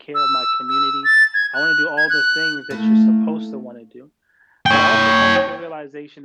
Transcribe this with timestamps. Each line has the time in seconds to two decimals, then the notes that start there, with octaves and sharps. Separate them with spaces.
0.15 E6
0.69 E6
1.04 A6
1.34 G#6
1.54 F#6
1.97 G#6
2.10 F#6
2.70 A3 A#3 E4
4.66 C#5 G5